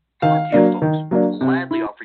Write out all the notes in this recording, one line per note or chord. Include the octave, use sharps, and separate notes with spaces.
D#3 F5
F#3 A#3 D4
D#3
F#3 A#3 D4
C3
E4